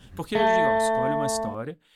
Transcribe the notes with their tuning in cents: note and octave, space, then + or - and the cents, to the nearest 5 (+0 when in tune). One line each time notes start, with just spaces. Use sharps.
A3 +20